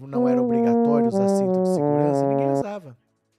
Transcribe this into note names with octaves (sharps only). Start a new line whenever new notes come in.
B3
A#3
G3
F#3
D3
C#3